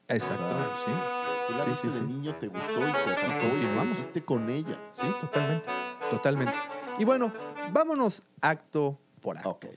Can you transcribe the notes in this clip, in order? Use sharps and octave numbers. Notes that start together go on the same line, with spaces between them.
F#2 B3
C#3 E3
F#2
C#3 E3
F#2
C#3 E3
E2
G#3
D3
A3
B3
E2 C#4
C#4
D4
D3
F#3
D2
C#3 E3
D2 G#3
C#3 E3 G#3
F#2 B3
D3 A3
F#2 B3
D3 B3
E2 C#4
C#4
D4
D3 C#4
C#4
B3
E2 G#3
A3
A3
D3 B3
D4